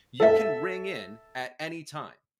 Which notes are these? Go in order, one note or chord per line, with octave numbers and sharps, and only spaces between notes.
A4 E5